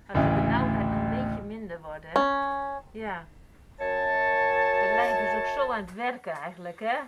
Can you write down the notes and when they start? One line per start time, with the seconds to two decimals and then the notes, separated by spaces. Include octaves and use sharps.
0.14 A1 D2 C#3 E3
2.16 C#4
3.81 F#2 C#5 A5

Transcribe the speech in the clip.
Als die benauwdheid maar een beetje minder worden, hè? Ja. Het lijf is ook zo aan het werken eigenlijk, hè?